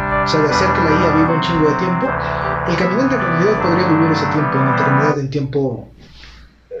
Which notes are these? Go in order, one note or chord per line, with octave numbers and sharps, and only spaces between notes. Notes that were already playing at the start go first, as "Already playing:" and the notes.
Already playing: C3 G3 D4
D5
E2 B2 G3 D4 B4
G4
C3 F#3 C4 F#4
C5
D2 C3 E3 C5
G4
C3 E3 B3 E5
D5
G2 D3 F#3 A3 D4
C3 E3 G3 B3
C5